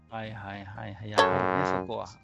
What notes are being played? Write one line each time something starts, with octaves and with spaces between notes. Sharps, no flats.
F#2 A4 C#5